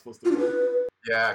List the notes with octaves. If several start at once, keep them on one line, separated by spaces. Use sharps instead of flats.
F4
D4
B4